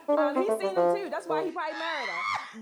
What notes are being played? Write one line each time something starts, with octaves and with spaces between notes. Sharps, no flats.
D4
D#4
D4
C4
A3
G3
F3
D#3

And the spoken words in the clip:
Um, he's seen them too. That's why he probably married her.